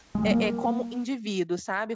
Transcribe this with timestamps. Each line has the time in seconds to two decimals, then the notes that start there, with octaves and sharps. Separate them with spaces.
0.15 G#3
0.23 G3
0.31 A#3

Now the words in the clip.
é, é, como indivíduo, sabe?